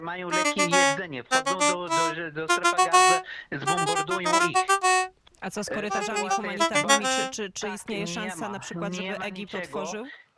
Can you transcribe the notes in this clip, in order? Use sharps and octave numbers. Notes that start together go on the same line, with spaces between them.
D#4
D4
D4
C#4
C4
C#4
D4
E4
F4
F4
F#4
F#4
G4
G4
G#4
G4
F4
D#4
E4
F4
F#4
G4
F#4
G4
G#4
G#4
G4
E4
D4
C#4
C4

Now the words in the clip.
mają leki i jedzenie, wchodzą do, do, do strefy gazy, zbombardują ich. A co z korytarzami Sytuacja humanitarnymi? Czy, czy, czy tak, istnieje szansa ma, na przykład, żeby Egipt niczego. otworzył?